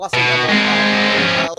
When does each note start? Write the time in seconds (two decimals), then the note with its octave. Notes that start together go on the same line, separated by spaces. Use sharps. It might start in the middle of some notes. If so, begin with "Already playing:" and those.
0.14 B2
0.49 G#3 C4
1.17 F3 C#4